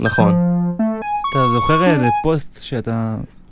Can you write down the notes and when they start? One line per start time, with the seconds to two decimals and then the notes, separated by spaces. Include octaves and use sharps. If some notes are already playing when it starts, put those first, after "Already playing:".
0.06 G6
0.20 F3
0.79 A3
1.02 G#5
1.24 C#6
1.86 D4
2.03 G#5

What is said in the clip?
נכון. אתה זוכר איזה פוסט שאתה